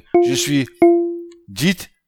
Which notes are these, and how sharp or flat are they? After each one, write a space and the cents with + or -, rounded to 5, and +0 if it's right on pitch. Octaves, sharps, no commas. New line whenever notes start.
F4 +0
F4 -35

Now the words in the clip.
je suis dites